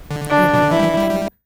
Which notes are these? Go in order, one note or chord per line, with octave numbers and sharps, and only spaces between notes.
D3
D4
B2
D3
E3 E4
G3
E3
G3
G3